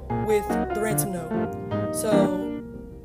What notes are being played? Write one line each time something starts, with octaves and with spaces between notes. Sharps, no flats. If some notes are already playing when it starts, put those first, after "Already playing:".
A#2 G#4
G#4
F#3 A#3 D#4 F#4
F4
D3
F3 A3
G#2 D#4
E3 G3 A#3 D4